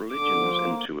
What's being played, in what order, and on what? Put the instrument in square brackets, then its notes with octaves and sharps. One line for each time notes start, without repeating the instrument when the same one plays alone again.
[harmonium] D3 [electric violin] D6
[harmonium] F3
A#3